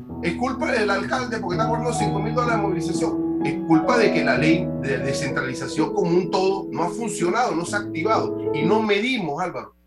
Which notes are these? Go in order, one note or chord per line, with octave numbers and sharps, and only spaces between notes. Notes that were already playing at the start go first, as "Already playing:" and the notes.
Already playing: B2
E2
B3
B2
D#2 E5
F#5
E5
F#5
D#2 G#5
E3
E3
F#3 G#5
F#5
C#5
B3
D#5
E5
D#2 C#5
F#3
C#5
E3 B4
B4
G#3 A4
E3
G#3
A3
A2
A4
A2 G#4
A4
A3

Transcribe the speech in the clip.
Es culpa del alcalde porque está cobrando 5 mil dólares de movilización. Es culpa de que la ley de descentralización como un todo no ha funcionado, no se ha activado. Y no medimos, Álvaro.